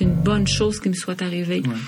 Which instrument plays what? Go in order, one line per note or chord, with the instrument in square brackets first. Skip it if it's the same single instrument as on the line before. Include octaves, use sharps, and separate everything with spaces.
[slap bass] F#1 B2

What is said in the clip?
une bonne chose qui me soit arrivé.